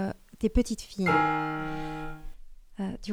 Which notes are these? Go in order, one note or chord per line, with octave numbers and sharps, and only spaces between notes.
D#3 A#4 G#5 E6 F6 C7